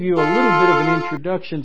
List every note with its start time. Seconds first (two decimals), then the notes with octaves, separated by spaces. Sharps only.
0.16 F4 A4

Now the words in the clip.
you a little bit of an introduction